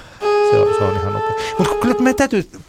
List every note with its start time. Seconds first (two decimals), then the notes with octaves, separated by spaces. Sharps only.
0.22 G#4
0.66 A4
1.11 A4
1.55 G#4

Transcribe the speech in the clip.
se on, se on ihan upea. Mutta kyllä me täytyy,